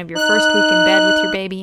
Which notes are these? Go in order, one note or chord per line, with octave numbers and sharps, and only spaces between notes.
D#4 F#6